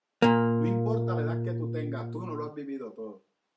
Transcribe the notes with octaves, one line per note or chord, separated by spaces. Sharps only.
A#2 A#3